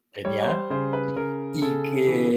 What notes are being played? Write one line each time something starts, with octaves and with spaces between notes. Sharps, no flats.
G3 C#5
C#5
C5
C#3 C5
B4
C#3 A#4
C#3 A4
E3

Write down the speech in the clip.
n'hi ha, i que,